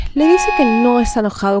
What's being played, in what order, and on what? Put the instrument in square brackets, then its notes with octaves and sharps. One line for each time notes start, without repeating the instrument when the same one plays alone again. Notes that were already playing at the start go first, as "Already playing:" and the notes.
[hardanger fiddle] F#4 G#5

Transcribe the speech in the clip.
le dice que no está enojado